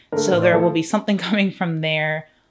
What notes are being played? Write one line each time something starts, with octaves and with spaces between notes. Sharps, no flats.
D3 A3 A#4
A2 C5
D5
F3 A3 A4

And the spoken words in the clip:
So, there will be something coming from there